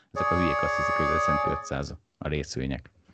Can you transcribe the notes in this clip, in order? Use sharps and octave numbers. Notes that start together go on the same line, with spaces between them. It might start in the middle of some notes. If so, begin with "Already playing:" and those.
G#4 C#5 D5